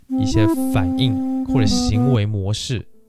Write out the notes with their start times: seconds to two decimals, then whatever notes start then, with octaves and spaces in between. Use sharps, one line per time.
0.10 C4
0.33 E4
0.55 C4
1.47 C4
1.69 B3
1.93 B3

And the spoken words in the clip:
一些反应或者嗯。行为模式，